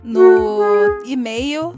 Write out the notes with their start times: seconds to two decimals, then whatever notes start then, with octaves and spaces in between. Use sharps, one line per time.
0.15 F#4
0.56 G#4